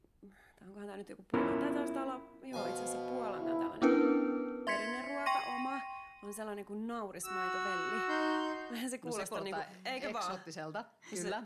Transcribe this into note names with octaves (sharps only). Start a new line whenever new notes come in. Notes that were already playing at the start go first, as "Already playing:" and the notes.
B3 C#4 E4 F4 A#4 C#5
B2 F3 G#5
E4
B3 C#4 D4 E4 A#4 B4
E5 C6 G#6 B6 C#7
G5 C6 C#6 A#6 D#7
F#4 E6
D#4 C6 G6